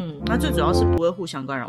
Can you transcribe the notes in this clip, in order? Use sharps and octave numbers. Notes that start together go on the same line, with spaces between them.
D2 F3
F2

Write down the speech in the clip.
嗯，那最主要是不会互相干扰。